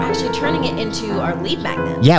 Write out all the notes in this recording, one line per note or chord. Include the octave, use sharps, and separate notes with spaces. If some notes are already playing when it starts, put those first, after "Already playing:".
Already playing: F2 C#3 E3 A#4
A4
A#4
F2 C#3 E3 A#4
F2 C#3 E3
C5
F2 C#3 E3 B4